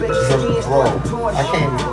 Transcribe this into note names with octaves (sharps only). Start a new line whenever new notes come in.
A#4 C5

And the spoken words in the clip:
bro, I can't